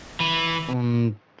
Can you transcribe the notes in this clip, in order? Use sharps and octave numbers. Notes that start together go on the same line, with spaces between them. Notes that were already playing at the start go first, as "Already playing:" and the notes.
E3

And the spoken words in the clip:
Und